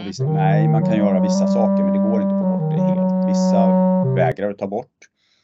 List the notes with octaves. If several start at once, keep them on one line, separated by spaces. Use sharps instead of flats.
C3
D#3
F#3
G3
F#3
G3
F#3
D#3
F#3
F#3
C3